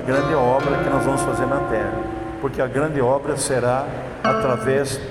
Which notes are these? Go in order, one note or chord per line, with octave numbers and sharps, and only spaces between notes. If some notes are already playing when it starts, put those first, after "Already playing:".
F4 G4 G#4 C#5 D5
A2 D3 E3
A3 A4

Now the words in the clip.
grande obra que nós vamos fazer na terra porque a grande obra será através